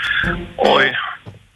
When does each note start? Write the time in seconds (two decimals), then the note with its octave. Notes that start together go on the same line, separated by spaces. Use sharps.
0.24 G1 F3
0.64 G#3 F#4 G4 D5 A5 D#7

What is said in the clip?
Oj.